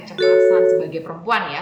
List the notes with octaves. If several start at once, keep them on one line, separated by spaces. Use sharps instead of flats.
F#4 A4 C#5